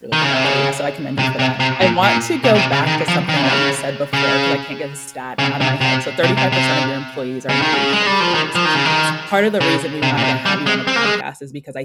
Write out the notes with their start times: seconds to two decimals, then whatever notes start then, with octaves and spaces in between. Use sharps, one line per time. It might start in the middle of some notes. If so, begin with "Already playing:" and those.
0.12 D#3
0.22 C#3
0.33 C3
0.44 C#3
1.19 C3
1.39 C3
1.60 C3
1.81 A#2
2.03 A#2
2.44 C3
2.55 A#2
2.58 C3
2.73 C#3
2.87 D#3
3.08 F3
3.29 D#3
3.36 C#3
3.43 C3
3.50 C#3
4.13 C#3
5.39 C#3
5.61 C3
5.81 C3
6.23 C3
6.37 C3
6.52 C3
7.50 C#3
7.62 D#3
7.73 C#3
7.93 G#3
8.07 G3
8.20 F3
8.34 D#3
8.55 F3
8.65 D#3
8.75 C#3
8.85 D#3
9.61 C#3
10.02 C3
10.18 A#2
10.24 C3
10.45 G3
10.66 G#3
10.87 C4
10.96 A#3
11.05 G#3